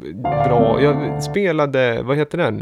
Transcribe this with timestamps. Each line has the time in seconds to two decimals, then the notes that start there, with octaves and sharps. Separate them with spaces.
0.24 D2 F5
0.32 D5
0.40 F5
0.59 A3
0.92 D2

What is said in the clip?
bra. Jag spelade, vad heter den?